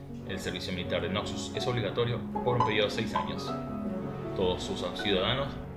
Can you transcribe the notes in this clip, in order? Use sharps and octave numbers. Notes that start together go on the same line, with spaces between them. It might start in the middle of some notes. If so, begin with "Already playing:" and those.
Already playing: C#3
A#3
F#3
C#3 C#4 C#5
C#3
A#3
F#3
C#2
C#2
E5
F#3 F#4 F#5
C#3
C#2
C#2
F#3 G#4 G#5
G#4 G#5
C#3
B4 B5
B3
C#2
F#3 B5
C#3 C#6
D#6
B3 E5 E6
C#2
F#3
C#3
E4
A#2
B3
F#3
E4 F#5 F#6
D#6
A#2 E5 E6
B3